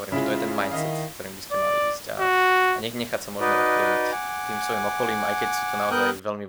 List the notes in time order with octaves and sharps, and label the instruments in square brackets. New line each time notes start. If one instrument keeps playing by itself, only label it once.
[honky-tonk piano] C#3 [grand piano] G#3 E4 [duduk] F4
[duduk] D#3 [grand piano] E4 D#5 F5
[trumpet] D5
F#4
[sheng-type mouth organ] D#4 F#4 B4 D5 D#5
F#5 G#5 D6
B3 A#4 G5 D#6 F#6 G6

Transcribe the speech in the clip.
hovorím, že to je ten mindset, ktorým by ste mali ísť a, a nech nechať sa možno ovplyvniť tým svojim okolím, aj keď sú to naozaj veľmi